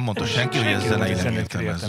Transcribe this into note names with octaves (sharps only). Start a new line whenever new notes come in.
A#2 A#4
A4
A3 F#4
F4
C4 F#4
A4
A#2
C#5
F#2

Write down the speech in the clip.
mondta Nem, senki, hogy ez senki zeneileg értelmezzük.